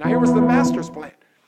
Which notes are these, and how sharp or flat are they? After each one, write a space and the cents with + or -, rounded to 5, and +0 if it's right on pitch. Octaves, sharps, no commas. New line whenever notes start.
E3 +25 B3 +0